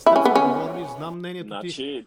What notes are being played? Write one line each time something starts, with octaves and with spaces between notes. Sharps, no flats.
E4
C#4
B3
C#4